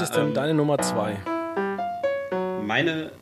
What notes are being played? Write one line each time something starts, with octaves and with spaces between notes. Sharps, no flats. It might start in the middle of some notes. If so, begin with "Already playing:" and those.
B4
B1
E4
G3
F5
C#5
F#3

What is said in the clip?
ja, ist denn ähm, deine Nummer zwei? Meine